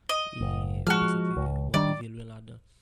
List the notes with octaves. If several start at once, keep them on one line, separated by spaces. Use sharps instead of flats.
D#5
F#1
F3 G#3 F#4 F6
C#2
D#3 G3 D4 D5